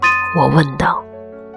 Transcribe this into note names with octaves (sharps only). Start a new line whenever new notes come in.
C6 D#6 A6 D#7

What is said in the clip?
我问道。